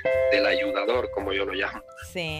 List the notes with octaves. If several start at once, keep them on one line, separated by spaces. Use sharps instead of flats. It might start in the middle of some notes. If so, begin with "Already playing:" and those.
C5 E5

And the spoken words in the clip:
del ayudador, como yo lo llamo, sí.